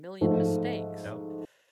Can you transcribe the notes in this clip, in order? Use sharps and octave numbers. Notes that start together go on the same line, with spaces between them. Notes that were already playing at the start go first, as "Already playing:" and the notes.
G#2 F3 A3